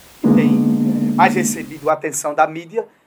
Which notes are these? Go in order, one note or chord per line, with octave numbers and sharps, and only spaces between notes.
D3 G#3 A#3 B3 D4 D#4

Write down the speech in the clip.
que têm é, mais recebido a atenção da mídia,